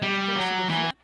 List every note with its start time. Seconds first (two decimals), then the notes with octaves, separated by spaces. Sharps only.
0.02 G3
0.36 F#3
0.69 E3